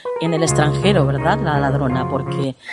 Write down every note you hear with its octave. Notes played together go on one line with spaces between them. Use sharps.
B4
A#4
G#4
F#4
C#2 C#3 G#3 F4
C#2 C#3 G#3
C#2 C#3 G#3 D#4
C#2 C#3 G#3
F#2 C#3 F3 F4
C#3 F3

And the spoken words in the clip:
en el extranjero, ¿verdad? La ladrona, porque